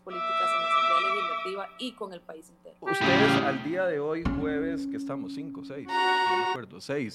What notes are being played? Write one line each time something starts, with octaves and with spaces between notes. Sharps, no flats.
E5 D6
G4
A2 C#3
C#4
F#4 A#5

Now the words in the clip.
políticas en la Asamblea Legislativa y con el país entero. Ustedes al día de hoy, jueves, que estamos, cinco, seis, no me acuerdo, seis.